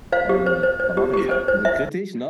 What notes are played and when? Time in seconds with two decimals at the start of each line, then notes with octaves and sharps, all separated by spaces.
0.12 C5 F5
0.29 G4
0.46 C5
0.63 C5
0.80 C5
0.97 G4
1.14 G4
1.31 C5
1.48 C5
1.65 C5 E5